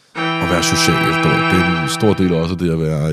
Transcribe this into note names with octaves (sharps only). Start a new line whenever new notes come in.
E3 G5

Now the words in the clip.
og være social. Ved. Det er en stor del også af det at være...